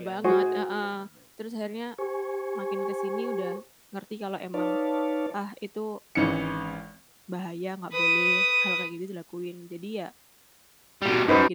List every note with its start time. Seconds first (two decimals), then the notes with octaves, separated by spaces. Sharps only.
0.24 F#4 G#4 C5 F#5
1.98 G4 C5 G#5 C#6
4.54 D#4 B4 C#5 D5 F5 A5
6.15 G#1 E3 C#4 D#4 C#7
7.92 B4 D#6
11.02 B2 G3
11.28 F#2 D#4 B4 C5